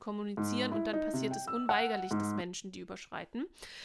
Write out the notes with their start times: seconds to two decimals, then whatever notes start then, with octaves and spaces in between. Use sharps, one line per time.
0.37 G#2
0.72 E4
0.93 D#4
1.13 C3
1.31 G5
1.47 E6
1.69 F#5
2.11 G#2